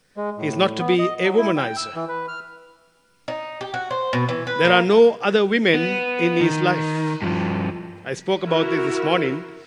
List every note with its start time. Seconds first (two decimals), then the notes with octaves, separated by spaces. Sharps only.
0.17 G#3
0.38 A2
0.79 B3
0.99 D#5
1.23 F#3
1.38 E4
1.57 G5
1.77 E6
1.96 E3
2.08 B4
2.28 F6
3.28 D#4
3.61 G4
3.74 F#4
3.91 C5
4.13 B2
4.29 E3
4.47 B4
4.65 A#3
5.74 B3
6.41 D#3
7.22 G2 F3
8.45 E4 F#4 A#4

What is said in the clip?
He's not to be a womanizer. There are no other women in his life. I spoke about this this morning,